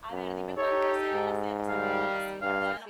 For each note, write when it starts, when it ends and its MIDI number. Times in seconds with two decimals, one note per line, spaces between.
0.12 0.53 42
0.57 1.40 63
0.57 1.40 67
0.57 1.49 69
0.57 0.95 73
1.14 2.04 44
1.68 2.46 51
1.68 2.46 55
1.68 2.26 77
2.42 2.72 43
2.42 2.75 77